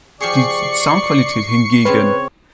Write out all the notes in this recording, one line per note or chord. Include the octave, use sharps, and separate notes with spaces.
F3 G4 G#4 D5 C#6 C7 C#7
C#3 C4 F4 B4 C#5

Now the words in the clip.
Die Soundqualität hingegen